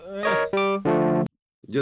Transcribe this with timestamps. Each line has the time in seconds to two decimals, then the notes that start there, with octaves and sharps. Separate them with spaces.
0.23 A#4 C#5 D#5
0.53 G3 D6
0.85 D3 F3 A3